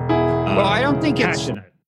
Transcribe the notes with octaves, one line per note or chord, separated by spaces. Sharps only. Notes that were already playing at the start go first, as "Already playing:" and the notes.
Already playing: E1
E2 E4 G#4
E2
G#3
E3
C#3